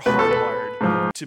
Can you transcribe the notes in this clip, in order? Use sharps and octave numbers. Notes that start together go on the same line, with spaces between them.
C#2 B2 B4
A4
B4
G#2 F3